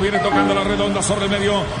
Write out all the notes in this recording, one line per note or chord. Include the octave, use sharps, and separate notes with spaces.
F5
A4
G4
D4
B4